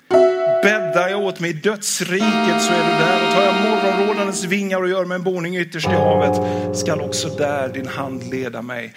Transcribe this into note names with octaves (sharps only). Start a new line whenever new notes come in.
F#4 E5
A3 A#3 D#4 E4 F#4 G4 F5
A#1 G2 F#3 G#4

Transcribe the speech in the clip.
Bäddar jag åt mig i dödsriket så är du där och tar jag morgonrådandets vingar och gör mig en boning ytterst i havet skall också där din hand leda mig